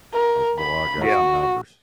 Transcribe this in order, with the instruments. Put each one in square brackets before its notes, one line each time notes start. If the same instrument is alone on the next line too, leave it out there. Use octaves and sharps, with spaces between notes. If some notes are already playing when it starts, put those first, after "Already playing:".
[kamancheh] A#4
B5
F#4